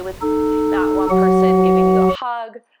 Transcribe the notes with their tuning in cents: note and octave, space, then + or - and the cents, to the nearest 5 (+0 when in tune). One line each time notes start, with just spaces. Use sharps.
D#4 -20 A4 +0
F#3 +0 F#4 +40 F#5 +0